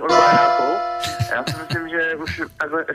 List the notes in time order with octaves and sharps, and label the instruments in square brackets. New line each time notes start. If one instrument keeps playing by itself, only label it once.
[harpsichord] F4 B4 D5 E5